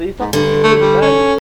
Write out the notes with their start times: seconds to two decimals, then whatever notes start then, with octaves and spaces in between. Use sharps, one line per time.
0.20 G#2
0.33 G2 D3
0.64 A3
0.79 G3
1.02 C#4